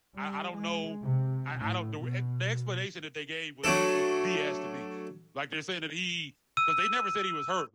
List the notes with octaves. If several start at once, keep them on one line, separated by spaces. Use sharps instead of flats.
G3
G#3
C3
A2
B2
F#3 A3 D4 A4
E6 D#7